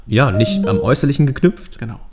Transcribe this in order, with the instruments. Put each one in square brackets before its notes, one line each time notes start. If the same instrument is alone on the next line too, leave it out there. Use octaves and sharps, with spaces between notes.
[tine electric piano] F6
D#5
G3
A#4
A#1